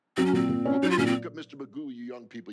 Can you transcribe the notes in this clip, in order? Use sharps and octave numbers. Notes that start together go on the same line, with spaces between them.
F#3 C4
C#4
A#2 C4
A#2
C#4
F#3 D#4
F4
A#2 C#4
C4